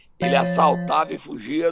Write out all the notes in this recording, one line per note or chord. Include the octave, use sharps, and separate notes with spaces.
F3 C#5 F5 A6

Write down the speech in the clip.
Ele assaltava e fugia